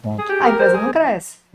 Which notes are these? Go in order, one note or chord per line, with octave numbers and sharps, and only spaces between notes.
G#4
G4
A#4
C5
G#4